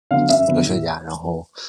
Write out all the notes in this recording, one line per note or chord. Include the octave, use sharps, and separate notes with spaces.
D3 F#3 B3 F5
F#2 E5
D3 F#3 B3
A2